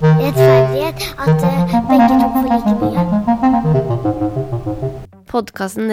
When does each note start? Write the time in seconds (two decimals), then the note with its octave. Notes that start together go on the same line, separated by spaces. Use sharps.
0.03 D#3
0.34 C3
1.26 D#3
1.42 F3
1.58 F3
1.73 A#3
1.89 C4
1.99 A#3
2.09 C4
2.19 A#3
2.35 C4
2.50 A#3
2.66 G#3
2.81 G#2
2.96 F3
3.12 G#3
3.27 A#3
3.42 C4
3.53 A#3
3.64 D#3
3.74 C3
3.89 A#2
4.04 G#2
4.21 G#2
4.36 C3
4.51 A#2
4.66 G#2
4.82 C3